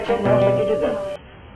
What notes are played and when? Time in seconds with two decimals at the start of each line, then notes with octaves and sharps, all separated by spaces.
0.09 G3
0.25 B2 D5
0.42 G3